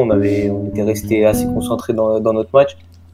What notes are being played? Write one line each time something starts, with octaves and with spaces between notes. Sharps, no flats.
G#2 D4
G#2
G#2
G#2
F1 B3